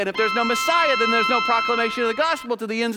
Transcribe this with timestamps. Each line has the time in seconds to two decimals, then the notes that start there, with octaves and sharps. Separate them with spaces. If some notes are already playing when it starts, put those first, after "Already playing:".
0.15 C6 E6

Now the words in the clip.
And if there's no Messiah, then there's no proclamation of the gospel to the ends